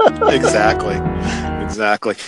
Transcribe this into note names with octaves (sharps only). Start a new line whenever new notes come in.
D#2 D#4 D#5
D#3 E4 E5
F#3 E4 E5
F#1 F#4 F#5
E2
F#1
D#2
D#3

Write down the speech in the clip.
exactly, exactly.